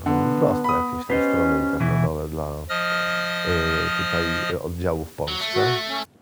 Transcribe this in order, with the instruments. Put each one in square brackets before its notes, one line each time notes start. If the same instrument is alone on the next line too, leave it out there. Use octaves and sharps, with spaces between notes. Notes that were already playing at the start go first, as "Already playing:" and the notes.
[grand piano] D3 [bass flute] B3
[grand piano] B5 D#6
[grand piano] B3 [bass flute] C#4 [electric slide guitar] G4 C5 D#5
[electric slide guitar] B2 E3 E4
[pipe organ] F3 D#5 D#6 F6
[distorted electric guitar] F#3
A3
[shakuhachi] F#4
C#4